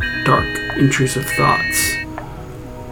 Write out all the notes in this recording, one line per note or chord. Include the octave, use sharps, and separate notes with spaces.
G6 G#6 A#6 D#7 F#7
A#6 C#7 E7